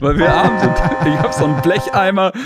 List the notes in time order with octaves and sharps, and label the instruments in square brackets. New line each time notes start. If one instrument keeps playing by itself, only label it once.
[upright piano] B1 F#4 [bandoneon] C4 [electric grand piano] D#5 [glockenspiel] A#5 A6